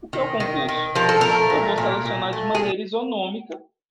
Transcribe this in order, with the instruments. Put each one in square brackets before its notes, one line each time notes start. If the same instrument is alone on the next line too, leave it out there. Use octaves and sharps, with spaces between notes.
[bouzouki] D#3
D#3
D#3
F3 A#4
A4
A3 A#4
A#2
A#2
A#2
A3
G#4